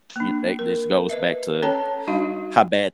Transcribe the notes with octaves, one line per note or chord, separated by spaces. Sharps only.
A#3 D4
A#4
B4 D#5 E5
C#4 A4 C#5 G5 A5 A#5
G3 D4 D#4 F#4 D#5 F5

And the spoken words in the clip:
you know that, this goes back to how bad